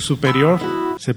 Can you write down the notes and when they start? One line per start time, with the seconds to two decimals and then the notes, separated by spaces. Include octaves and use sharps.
0.25 B3 C6 E6
0.61 E4 F#4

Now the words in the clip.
superior, se